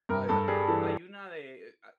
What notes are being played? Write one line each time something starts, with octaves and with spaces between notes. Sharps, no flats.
G2 A#4
G2 A4
G3 G#4
E3 A4